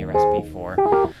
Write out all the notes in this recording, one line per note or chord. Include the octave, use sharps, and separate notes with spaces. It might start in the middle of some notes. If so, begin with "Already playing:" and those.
Already playing: D#2 D#3 A#3
G#4 C5
G4
G#4
G4 A#4